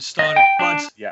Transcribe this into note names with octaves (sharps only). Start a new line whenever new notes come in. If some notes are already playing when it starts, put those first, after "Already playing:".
D#5
G5
D4